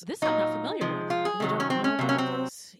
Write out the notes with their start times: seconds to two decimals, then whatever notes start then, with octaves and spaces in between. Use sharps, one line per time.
0.22 A#2 F#3 D#4
0.81 C3 F3 G#3
1.10 F4
1.25 G#4
1.40 C3 D#3 F#3
1.60 C#4
1.70 C4
1.84 C#4
1.99 C3 F#3
2.09 C#4
2.18 C4